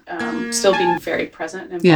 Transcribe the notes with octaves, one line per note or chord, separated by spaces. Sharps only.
A#3 G#6
G#5 A5